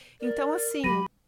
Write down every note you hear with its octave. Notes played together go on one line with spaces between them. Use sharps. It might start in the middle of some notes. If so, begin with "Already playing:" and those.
A#4 D5
F#3 G4 B5 A#6 D#7